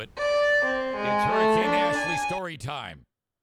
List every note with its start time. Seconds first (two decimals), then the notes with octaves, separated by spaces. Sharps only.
0.17 D5
0.65 C4
0.96 G#3
1.30 A3
1.64 D4
1.98 G#5